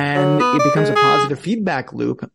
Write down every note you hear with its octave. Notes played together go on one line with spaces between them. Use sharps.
F#3
B3
D5
G#3
G#4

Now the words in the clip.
and it becomes a positive feedback loop.